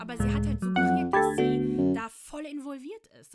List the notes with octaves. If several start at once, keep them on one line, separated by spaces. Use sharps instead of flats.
C#2 A2 G#3
F#3
F2 F#5
D2 G4 A4 B5 G#6 A6
D3 B3 F#4
F#2